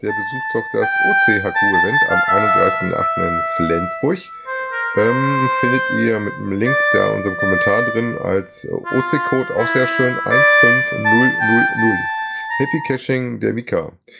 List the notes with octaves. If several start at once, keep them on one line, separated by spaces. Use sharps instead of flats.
A5
G5
A5
A5
A5
F5
E5
E5
C5
A#4
C5
D5
D5
F4
E4
D5
A5
G5
A5
A#5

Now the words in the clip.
der besucht doch das OCHQ-Event am 31.08. in Flensburg. Ähm, findet ihr mit einem Link da in unserem Kommentar drin als OC-Code auch sehr schön 15000. Happy Caching der Mika.